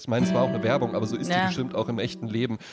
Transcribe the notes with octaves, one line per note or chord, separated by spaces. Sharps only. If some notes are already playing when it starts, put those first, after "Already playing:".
F#3 G3 E4 D5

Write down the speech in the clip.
Ich meine, es war auch eine Werbung, aber so ist die Ja. bestimmt auch im echten Leben.